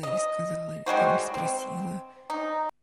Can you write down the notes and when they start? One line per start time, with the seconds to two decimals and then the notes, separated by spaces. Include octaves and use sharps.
0.03 D#5
0.86 G3 G#3 F#4 C5
1.34 C4
2.30 D#4